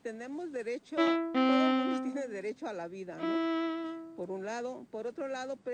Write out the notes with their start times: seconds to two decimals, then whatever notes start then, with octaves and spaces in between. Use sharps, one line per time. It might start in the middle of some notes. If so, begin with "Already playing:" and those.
0.98 E4
1.35 C4
3.20 E4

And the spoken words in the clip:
tenemos derecho, todo el mundo tiene derecho a la vida, ¿no? Por un lado. Por otro lado,